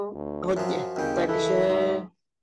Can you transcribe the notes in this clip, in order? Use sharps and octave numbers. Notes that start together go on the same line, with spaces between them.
D2
F#2 F3 F#3 F#4
G1 D#2 C#3 G5
E3 A4 E5
G#2 F#3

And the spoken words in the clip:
hodně. Takže